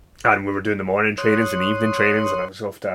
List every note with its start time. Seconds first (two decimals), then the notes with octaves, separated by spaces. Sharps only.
1.18 C#5 C6 D#6 F#6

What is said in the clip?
and we were doing the morning trainings and evening trainings, and I was off to